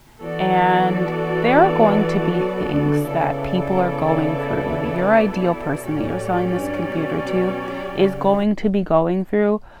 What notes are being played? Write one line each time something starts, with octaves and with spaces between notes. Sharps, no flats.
E3 B3 F#4 A4 D5
F#3
D3
C#3 B3 E4 A4 D5
B2
A2 F#3 C#4 G4 D5
G2
B2
B2
C#3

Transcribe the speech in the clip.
and there are going to be things that people are going through your ideal person that you're selling this computer to is going to be going through